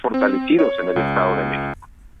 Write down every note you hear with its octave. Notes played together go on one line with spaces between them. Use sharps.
C4
C#5
C#2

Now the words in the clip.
fortalecidos en el Estado de México.